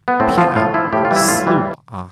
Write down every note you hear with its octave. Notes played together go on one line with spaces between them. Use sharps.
B3
A2 C4
F3 F4
A2 F4
F3 E4
A2 G4
F4
E3 G3
E4
A2 F4
E3 G3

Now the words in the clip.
偏爱我，就私我啊。